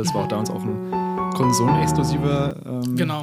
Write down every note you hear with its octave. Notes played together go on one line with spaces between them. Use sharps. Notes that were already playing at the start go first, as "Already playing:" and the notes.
A5
F#3 G#5
F#3
F#3
F#3 A5
F#3 C#6
F#3 B5
D#2 A5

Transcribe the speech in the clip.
Es mhm. war auch damals auch ein konsolenexklusiver ähm, genau.